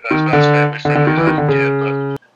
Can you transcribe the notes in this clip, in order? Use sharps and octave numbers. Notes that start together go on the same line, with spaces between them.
D#3
D3
D3
D3
D#3
E3
D#3
D3
C#3